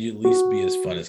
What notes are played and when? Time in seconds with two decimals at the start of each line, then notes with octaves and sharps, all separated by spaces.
0.25 F#4